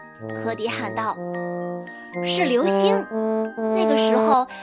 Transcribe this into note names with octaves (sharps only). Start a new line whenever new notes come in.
A2
A2
F3
F3
G3
A3
A3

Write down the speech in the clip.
科迪喊道：“是流星！”那个时候，